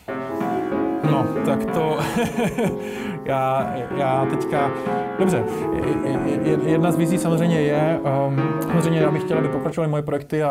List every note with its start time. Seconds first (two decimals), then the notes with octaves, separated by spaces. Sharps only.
0.08 C3 C#5 E5
0.29 E4 G#4
0.40 C2
0.51 D#4 F#4
0.72 G#3 C#4 E4
0.98 E4
1.04 D#3 C4 D#4
1.35 C3 A3 C#4
1.68 C2
2.00 E3
2.32 C#3
2.63 F#3 G#3 C4
2.95 C3
3.28 C3
3.59 C2
3.90 F#3 D#4 F#4
4.12 E4 G#4
4.23 C3
4.33 F#4 A4
4.55 C3 G#4 C5
4.86 C2 G#4 C5
5.19 F#3 F#4 A4
5.40 F#4 A4
5.50 D#3
5.60 E4 G#4
5.82 E3 D#4 F#4
6.03 C#4 E4
6.14 F#2
6.24 C4 D#4
6.46 F#3 D#4 F#4
6.67 C#4 E4
6.78 D#3
6.89 C4 D#4
7.09 C3 C4 D#4
7.30 A3 C#4
7.42 C#2
7.52 C4 D#4
7.73 C#3 C#4 E4
8.06 C#2
8.37 D#3 C#4 E4
8.58 C#4 E4
8.69 E2
8.80 D#4 F#4
9.00 F#3 D#4 F#4
9.32 C3 G#3 C4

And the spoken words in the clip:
No, tak to já, já teďka Dobře, jedna z vizí samozřejmě je, um, samozřejmě já bych chtěl, aby pokračovaly moje projekty a,